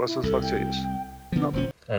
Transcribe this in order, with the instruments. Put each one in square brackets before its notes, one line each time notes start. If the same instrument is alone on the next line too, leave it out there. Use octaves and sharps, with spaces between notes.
[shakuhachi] E4
[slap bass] C2 [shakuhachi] A4
[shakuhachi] G5
[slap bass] D3 F3 [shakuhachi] B3
[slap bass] E1 A#2 C#4 [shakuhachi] C5